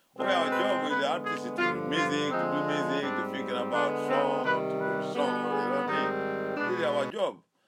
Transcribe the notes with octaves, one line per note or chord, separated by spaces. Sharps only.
B2 G#3 C4
B4
D3 G#3 B3 B4
G#4
G2 D3 F3 F4
F4
D3 F3 G#3 C4 D#4
C4
G#2 G3 C4 D4
D3 G#3 B3 D4
C4
C3 D#3 G3 B4
B4
D3 G3 B3
G#4
G#2 D#3 G3 C4 D#4
B2 G#3 B3 D4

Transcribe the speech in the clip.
Oh, our job is artists to do music, to do music, to thinking about song, to do the song. You know what I mean? This is our job.